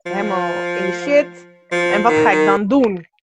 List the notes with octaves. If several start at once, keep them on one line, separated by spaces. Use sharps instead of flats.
F3
F3
D#3
D#3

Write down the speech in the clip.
Helemaal in de shit. En wat ga ik dan doen?